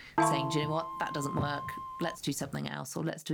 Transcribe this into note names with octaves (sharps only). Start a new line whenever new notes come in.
D#3 E4 F5 A5 C6 C#6